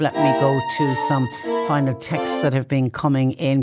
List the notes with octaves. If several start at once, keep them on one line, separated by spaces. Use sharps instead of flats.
A#3 E4 G4 A#5
D4 A4
A#3 E4 A4
C4 F4 A4 D5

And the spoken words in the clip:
Let me go to some final texts that have been coming in.